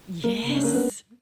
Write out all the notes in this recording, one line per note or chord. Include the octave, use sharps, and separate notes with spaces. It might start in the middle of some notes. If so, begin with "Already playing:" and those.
A#3
D4
C#4
A#3
B3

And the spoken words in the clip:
yes.